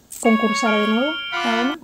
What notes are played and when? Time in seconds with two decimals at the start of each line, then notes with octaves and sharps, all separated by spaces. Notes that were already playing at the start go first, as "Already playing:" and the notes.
0.25 C#5 C#7 F7
0.66 F6 D7 G7
1.32 F4 F#5 B5 D6 F6